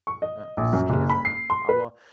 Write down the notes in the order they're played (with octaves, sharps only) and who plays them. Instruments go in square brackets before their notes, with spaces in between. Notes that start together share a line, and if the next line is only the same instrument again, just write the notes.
[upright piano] C#6
D#5
A#1
F#2
F#1
B5
C7
C6
B4